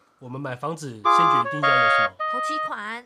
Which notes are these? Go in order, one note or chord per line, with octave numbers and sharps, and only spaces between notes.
F4 G#4 D6
C#5
C#5 D#5 F5 C#6
D#5